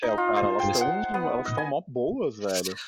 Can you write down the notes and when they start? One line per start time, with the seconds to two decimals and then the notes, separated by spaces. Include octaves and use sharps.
0.03 D#4
0.18 F4
0.37 C5
0.60 G5
0.81 F#5
1.14 B3
1.45 D#5
1.58 G#5